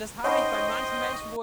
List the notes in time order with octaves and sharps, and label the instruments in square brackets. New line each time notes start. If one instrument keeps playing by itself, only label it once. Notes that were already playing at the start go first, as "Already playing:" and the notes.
[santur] C#4 D#4 [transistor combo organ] C5 G5 [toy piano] C#5 F#5 B5 [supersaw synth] D#5